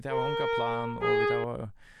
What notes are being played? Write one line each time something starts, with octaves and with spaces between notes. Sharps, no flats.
A#4
G#4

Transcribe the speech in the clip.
tar unga plan og vi tar